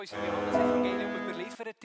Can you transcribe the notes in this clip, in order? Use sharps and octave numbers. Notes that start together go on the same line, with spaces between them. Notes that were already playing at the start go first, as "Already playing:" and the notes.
E2 G#2
B3 E5
G#3